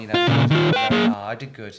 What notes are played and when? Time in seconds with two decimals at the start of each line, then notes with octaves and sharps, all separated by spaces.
0.14 F4
0.27 A#2 C#3
0.51 D#3 F4
0.73 B4 G5
0.91 A#3 G#4